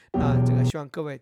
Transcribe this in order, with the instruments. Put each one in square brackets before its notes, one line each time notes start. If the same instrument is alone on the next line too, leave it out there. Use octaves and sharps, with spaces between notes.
[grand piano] E1 E2 B2 F#3 G4